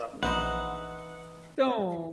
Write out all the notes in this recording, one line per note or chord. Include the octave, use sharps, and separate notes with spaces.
A#1 E3 D#4 B4 C5 D#5 F#5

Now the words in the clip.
lá. Então,